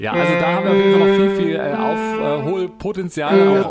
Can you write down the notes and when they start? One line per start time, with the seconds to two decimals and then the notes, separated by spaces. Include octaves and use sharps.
0.13 F3
0.65 G3
1.70 A3
3.27 G3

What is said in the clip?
Ja, also da haben wir auf jeden Fall noch viel, viel äh, Aufholpotenzial, auch, ja.